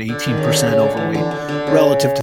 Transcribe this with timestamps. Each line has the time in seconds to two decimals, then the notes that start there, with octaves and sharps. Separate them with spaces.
0.09 D3
0.27 D#3
0.38 C#3
0.44 D3
0.55 C#3
0.67 C#3
0.79 D3
0.97 E3
1.14 D3
1.31 D3
1.49 D3
1.67 C#3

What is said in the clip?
18% overweight relative to